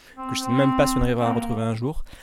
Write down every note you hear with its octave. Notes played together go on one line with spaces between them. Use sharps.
C4
C4
C4
A#3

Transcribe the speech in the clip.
que je ne sais même pas si on arrivera à retrouver un jour,